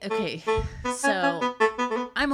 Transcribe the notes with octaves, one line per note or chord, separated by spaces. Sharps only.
A3
A3
B3
C#4
C#4
B3
A3
B3
A3
B3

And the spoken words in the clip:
okay. So I'm